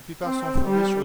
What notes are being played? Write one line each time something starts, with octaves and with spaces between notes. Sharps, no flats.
C4
G3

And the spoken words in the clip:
plupart sont fondées sur